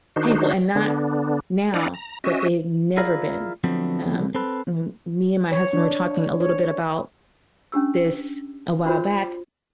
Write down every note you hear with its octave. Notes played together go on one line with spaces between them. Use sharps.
D#3 D4 D#4 F#4 C5
D3 B3 D4
D4 E4 D5 D#5 F5 F#5
A#5
C#4 F#4 D#5 E5
E4 F4 G#4 A#4 D5 F5
D3 F3 F#3 A3 B3 C4
C4 A4 B4
C#5
D4
C#5
C#4 D4 G4 E6
F4 F#4 C5 C#5